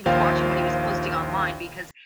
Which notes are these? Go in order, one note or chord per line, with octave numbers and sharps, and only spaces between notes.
A#1 D#2 F4 C5 F5 G5